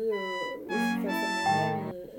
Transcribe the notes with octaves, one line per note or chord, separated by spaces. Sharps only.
B5
F#3 A#3 C#4 G#5
E4 A5
A2 D#3 G5